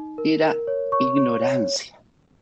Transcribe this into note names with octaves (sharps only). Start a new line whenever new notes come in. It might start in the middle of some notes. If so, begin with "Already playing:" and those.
Already playing: D#4
A#4
A#4
C#5
C#5 C#6
C#5
C#5